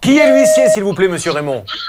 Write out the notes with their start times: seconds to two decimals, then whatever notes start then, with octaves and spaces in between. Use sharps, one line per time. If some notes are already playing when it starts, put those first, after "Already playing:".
0.18 D#5